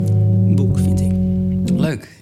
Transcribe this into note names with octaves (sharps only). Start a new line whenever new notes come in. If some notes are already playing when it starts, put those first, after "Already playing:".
Already playing: G#2 D#3 F#3
G#1 F#2 C#3 F#3
C#3 F3 A#3